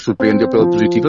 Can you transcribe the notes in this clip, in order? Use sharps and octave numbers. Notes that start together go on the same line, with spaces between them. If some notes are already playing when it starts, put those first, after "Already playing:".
C4
F3